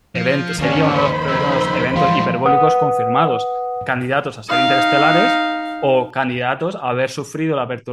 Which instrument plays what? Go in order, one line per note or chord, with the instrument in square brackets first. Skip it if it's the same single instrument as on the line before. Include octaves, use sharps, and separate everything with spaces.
[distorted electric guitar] F3
[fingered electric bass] D#2 [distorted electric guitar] F3 B3 [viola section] A#3 C#4 D4
[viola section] D#3 C5 B5
[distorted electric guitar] F2 C#3 [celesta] E6 G#6
[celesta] E6 G7
[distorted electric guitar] G#2 G3 [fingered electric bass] E3 F3 [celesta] F5 C6
[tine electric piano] B4 F#5 D#6
[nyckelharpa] D#4 F5